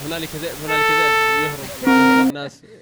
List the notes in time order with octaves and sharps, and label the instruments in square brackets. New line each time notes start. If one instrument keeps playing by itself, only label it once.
[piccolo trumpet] A4
[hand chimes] C4 [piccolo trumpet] A#4